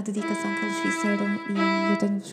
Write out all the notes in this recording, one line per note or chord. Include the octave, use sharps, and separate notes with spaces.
E4
E4